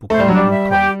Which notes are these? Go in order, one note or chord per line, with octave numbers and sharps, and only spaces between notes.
A3 C5
G3
F#3 D4
G3
E5
G4